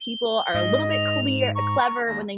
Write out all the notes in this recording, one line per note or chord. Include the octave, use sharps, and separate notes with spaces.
G7
G#2 D#5
F7
A#5 C#6
D#2 A#6